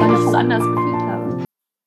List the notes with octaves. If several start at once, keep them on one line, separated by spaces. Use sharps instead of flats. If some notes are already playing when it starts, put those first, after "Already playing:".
Already playing: A#2 F3 A#3 D4 C6
D6
D6
C6
A5
C3 F3 C4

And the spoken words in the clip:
Weil ich es genau. anders gefühlt habe.